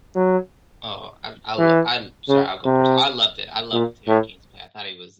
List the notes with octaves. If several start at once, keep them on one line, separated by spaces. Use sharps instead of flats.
F#3
E3
C#3
C3
A#2
A2